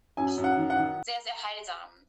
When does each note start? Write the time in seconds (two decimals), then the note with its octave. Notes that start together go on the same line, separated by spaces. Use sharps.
0.17 F#2 G#5
0.38 F#2
0.44 F#5
0.57 D#3
0.70 F#5
0.76 D#3